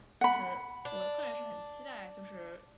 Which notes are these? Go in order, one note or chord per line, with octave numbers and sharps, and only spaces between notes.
F#5 B5
D4